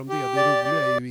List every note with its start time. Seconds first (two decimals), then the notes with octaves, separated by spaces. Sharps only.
0.09 G4
0.37 D5
0.64 D5